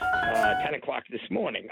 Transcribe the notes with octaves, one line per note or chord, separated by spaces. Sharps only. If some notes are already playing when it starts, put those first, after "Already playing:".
F#5 F6
F#6
F5 G#6
F5
F#5 F#6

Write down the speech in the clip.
uh, ten o'clock this morning.